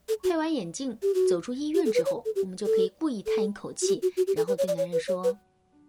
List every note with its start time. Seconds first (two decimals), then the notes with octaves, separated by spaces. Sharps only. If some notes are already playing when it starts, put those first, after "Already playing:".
0.09 A4
0.24 F#4
1.02 G4
1.15 F#4
1.75 G4
1.85 A4
1.95 B4
2.06 C#5
2.25 A4
2.36 G4
2.66 A4
3.26 A4
3.82 F#4
3.87 G4
4.02 F#4
4.17 F#4
4.27 G4
4.37 A4
4.48 B4
4.58 C#5
4.68 D5
4.78 C#5
4.93 B4
5.08 C#5
5.24 B4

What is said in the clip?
配完眼镜。走出医院之后，我们就可以故意叹一口气，然后对男人说